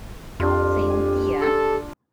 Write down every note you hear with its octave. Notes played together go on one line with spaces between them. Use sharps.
F2 D4 F4 G4
G#5
A4